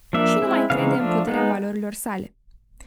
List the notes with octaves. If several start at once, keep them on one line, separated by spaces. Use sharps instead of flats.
F3 A#3 D4 E5
G#3 C4 E4
C#3 E3 G#3 C4 D#4 F5
F3 A3 D4
G#3 B3 D#4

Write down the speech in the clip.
și nu mai crede în puterea valorilor sale.